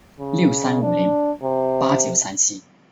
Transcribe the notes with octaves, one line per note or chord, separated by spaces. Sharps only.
C#3
D4
C3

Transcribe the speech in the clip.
六三五零八九三七，